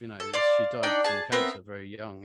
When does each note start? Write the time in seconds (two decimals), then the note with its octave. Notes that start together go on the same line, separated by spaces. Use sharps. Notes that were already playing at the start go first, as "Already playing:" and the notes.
0.20 A4
0.34 D5 F5 C6
0.83 D4 D#4 D5 G5
1.04 G#4 A5
1.32 B3 C4 A#4 E5